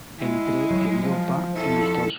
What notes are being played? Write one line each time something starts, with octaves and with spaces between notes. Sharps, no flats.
G#3 E4
F#3
F3
F2 E4 A4